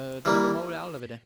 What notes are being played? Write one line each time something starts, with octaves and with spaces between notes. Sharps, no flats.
E3 G3 A#3